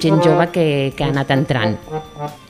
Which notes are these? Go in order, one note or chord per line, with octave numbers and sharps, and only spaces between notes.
G3
F3
D#3
F3
F3
D#3
D3